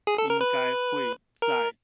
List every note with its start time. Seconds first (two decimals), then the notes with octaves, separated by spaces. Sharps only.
0.07 G#4
0.18 A4
0.30 A#4
0.41 B4
1.42 A#4